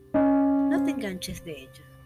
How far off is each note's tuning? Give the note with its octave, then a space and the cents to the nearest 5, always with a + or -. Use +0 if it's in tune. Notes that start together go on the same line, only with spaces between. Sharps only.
C#4 +0 D#5 -10